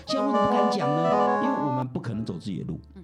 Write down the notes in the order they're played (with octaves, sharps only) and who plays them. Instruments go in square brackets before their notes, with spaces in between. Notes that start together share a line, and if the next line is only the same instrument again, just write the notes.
[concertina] D#5
G#3
D5
B3
D5
B3 D5
E5
G#3 D#5
D5
C#5
D4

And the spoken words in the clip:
现在为什么不敢讲呢？因为我们不可能走自己的路。